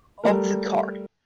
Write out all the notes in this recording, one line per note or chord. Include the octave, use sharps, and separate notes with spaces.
G3 A3 A#4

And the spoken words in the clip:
of the card.